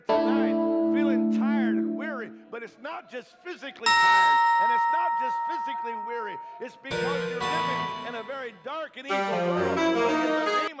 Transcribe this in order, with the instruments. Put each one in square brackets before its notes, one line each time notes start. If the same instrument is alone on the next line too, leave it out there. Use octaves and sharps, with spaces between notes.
[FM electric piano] A3 D4 E4 E5
[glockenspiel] A#5 E6 A#6
[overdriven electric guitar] F3 [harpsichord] A#4 D5 D#5 [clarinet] B4
[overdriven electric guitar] E2 A3 [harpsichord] F#4 D#5 A5 [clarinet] B5
[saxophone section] G3
F3
F#2
E4
A#3
D#4
G#4